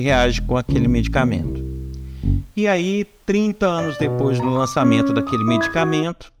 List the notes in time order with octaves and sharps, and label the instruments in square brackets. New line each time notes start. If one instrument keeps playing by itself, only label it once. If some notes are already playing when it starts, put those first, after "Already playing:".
[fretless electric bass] E1
C#2
A1
D#2
C2
F#1
[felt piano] D5
B2
A#5
D6
C#4
D#6
E4
G#6
F#4